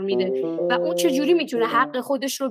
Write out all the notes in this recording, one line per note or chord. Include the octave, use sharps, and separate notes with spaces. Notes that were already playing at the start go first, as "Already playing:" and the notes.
B2
C3
E3
F3
E3
D3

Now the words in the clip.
میده؟ و اون چجوری می‌تونه حق خودش رو